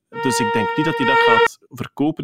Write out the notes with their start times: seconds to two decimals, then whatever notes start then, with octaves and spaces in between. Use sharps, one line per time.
0.16 A#4
1.02 A#4